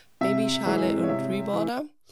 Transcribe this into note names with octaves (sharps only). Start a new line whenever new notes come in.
C3 E5
E3 G#3
C#5
C3 E5
E3